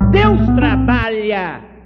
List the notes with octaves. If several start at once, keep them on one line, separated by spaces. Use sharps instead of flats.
B1 A2 G3
A3
A3
B3
D4
C4
B3